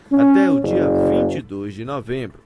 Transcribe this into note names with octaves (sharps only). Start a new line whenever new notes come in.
C#4
F#1